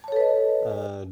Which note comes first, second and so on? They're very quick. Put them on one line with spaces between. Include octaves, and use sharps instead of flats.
A5 C#5 A4 B4 D#5